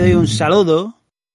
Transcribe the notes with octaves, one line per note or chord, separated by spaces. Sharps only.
G2
F2
G#3
C3
A2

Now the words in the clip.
doy un saludo,